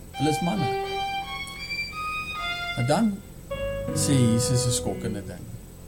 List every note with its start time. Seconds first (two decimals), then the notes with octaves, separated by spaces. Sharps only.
0.15 G5
0.55 G4
0.86 G5
1.25 C#6
1.58 D7
1.93 D#6
2.37 F5
3.51 G#1 C#5
3.88 G2 D3 D#3 B3
4.32 E1
4.87 F#3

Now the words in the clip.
Hulle is manne. En dan sê Jesus 'n skokkende ding.